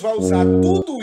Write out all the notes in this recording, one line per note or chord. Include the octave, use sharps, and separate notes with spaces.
F#2